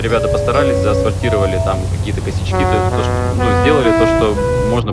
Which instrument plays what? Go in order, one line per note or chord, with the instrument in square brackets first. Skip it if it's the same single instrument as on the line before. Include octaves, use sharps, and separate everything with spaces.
[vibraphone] G#4 D5
C#4 B4 C#5 C#6
E5 A#5
[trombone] F#3
B2
B3
E4
B4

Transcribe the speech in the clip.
ребята постарались, заасфальтировали там какие-то косячки, то, есть то, что, ну, сделали то, что можно